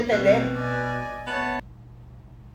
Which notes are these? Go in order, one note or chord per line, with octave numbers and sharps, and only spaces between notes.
B2 C4
D5 D#5 G#5
B3 C#5 E5 A5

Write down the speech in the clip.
entender.